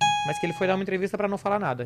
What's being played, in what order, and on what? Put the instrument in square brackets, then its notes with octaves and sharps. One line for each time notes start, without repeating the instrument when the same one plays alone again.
[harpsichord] G#5